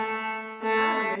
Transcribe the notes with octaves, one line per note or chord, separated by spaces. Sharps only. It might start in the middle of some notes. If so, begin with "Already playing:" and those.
Already playing: A3
A3